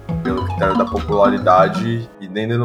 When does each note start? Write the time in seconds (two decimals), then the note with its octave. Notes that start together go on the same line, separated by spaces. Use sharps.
0.09 E3
0.25 B3 D#6
0.37 B5
0.41 F#2
0.50 G#5
0.58 E3 A#5
0.70 A#5
0.75 A#3 B5
0.87 C#6
0.92 D#2
1.00 D#6
1.08 D#3 C#6
1.25 B3 D#6
1.37 E6
1.41 G#2
1.50 F#6
1.58 E3 E6
1.75 F#3 E6